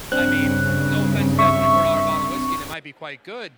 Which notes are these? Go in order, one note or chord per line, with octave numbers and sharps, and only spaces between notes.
G2 C#3 C4 D4 F#6
E5 C#6